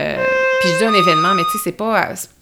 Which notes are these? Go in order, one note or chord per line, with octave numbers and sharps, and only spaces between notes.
C5
D#6